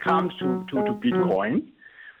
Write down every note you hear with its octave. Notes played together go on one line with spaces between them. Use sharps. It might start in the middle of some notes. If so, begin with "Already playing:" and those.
F#3
F#3
G#3
F#3
F3